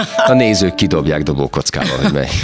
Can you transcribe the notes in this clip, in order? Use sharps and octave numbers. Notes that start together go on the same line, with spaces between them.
D5 E5 A5
F#3 D4 G5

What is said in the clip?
A nézők kidobják dobókockával, hogy mely,